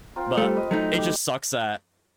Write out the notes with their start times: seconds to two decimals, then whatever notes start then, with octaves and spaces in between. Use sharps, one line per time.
0.16 C4 F4 A#4
0.37 G3 A3
0.55 B4 D#5
0.71 F#3 A3 D#4
0.98 G4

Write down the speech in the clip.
but it just sucks that